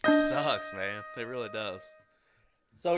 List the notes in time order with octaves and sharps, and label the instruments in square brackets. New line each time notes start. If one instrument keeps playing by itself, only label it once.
[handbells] D4 A#6 [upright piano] D#5 G6